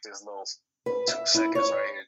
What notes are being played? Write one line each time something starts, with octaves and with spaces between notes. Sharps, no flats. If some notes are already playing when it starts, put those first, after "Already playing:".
B4
E5
E4
C#5